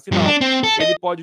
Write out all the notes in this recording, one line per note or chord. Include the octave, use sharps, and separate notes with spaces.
G2 F3
D4
C4
A4
D#5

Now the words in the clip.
final. Ele pode